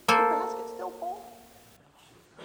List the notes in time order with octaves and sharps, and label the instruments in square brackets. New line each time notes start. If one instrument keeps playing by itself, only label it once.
[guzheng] A#3 A4 C5